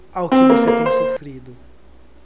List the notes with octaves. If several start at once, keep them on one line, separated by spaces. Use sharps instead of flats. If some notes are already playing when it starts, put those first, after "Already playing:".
C4
A#3
A#3
C5